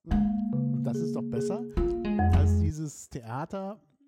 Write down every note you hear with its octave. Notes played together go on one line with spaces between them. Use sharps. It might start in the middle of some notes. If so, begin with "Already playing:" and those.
G#3 A#3
C#3
G#4
G#4
A#3 F4
G#3
F2
G#3